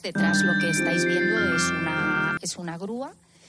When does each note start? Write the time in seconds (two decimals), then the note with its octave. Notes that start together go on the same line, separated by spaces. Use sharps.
0.15 G2 D#3 G3 D4 G6
0.26 G6
0.35 A6
0.46 A6
0.60 D7
0.76 F3 C4 D#4 G4 D7
1.06 C7
1.21 A6
1.36 F2 C3 G3 C4 F6
1.52 D6
1.97 D#3 G3 A#3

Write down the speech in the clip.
Detrás lo que estáis viendo es una, es una grúa